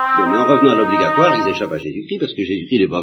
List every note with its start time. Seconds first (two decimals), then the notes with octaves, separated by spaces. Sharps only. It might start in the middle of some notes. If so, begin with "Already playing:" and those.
Already playing: C4
0.26 D#4